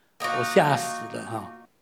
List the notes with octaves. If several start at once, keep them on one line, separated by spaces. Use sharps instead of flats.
A#3 D#4 F4 F#4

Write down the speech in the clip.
我吓死了哈！